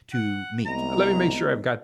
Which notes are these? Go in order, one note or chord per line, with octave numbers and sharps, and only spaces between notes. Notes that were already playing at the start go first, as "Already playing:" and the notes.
F#5
C2 G#3 B3 D#5 A#5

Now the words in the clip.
to meet. Let me make sure I've got